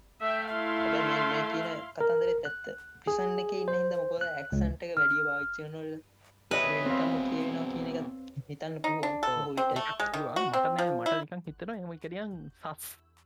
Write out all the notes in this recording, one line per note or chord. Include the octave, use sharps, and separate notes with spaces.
A3 E5 G5
E4 F5 C6
A#4
F#6
G#4
C5
F#6
C#2
F6
B2 G#4 B4 C#5 D#5 E5
C4 C5 F5
D#4
D4
A4
C4
A3
G#3
D#3
F#4
C4
F3
E4